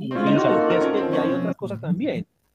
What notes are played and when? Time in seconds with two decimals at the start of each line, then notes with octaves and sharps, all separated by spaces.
0.11 C4
0.15 C#4 F4
0.27 D#4
0.33 F4 F#4
0.48 A#3 A4
0.65 F4
0.70 A#4
0.81 F3 C#4
0.97 F3 C4
1.13 F3 C#4
1.29 F3